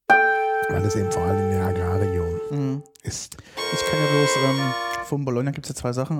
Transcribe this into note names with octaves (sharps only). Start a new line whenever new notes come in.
A4 G5
F2 A#4 C5 C#6
B5 C6
F4 D5